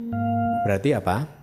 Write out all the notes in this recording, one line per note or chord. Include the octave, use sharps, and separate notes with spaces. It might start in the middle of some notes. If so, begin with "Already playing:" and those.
Already playing: A#3
G#2 F5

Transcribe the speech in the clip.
Berarti apa?